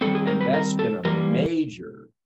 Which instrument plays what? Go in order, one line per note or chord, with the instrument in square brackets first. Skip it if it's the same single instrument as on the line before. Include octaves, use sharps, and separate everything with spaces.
[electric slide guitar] D#3 G3 C4 A4
G#4
A#4
B4
A#4
A4
E3 G3 A#3 A#4